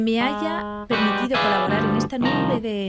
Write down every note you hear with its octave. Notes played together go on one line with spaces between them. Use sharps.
G#3
G3 G#3 F#4 G4 A#4 B4
G#4 B4 D5 E5 F5 G#5
D2 G2 F3 G3
C2 D#3 F3 A#5